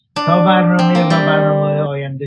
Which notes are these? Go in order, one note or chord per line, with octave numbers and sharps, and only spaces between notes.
D4
C4
A#3
G3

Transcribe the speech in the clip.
تا برنامه و برنامه آینده